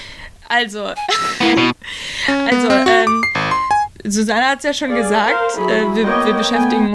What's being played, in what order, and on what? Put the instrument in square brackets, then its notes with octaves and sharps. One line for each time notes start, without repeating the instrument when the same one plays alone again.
[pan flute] G#5
E6
[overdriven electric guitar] A#3 B3 [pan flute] E4
[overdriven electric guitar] B2
[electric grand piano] C#4
B3
C4
F#4
D6
C7
G#1
C6
G#5
[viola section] G#4 D5 F5
A#4 C5 F5
F#3 E4 G#4 B5
A#3 B3 C#5 D#5 G5
A3 B3 G5 G#5